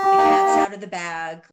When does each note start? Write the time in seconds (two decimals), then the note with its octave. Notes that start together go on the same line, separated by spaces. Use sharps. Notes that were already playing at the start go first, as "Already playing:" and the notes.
Already playing: G4
0.18 A#3 D#4
0.46 A#3 D#4